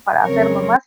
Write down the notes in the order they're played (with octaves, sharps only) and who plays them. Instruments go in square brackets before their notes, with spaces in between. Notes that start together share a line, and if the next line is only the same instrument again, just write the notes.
[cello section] F2 C#3 F#3 C4 A#4 C#5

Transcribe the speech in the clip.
para ser mamás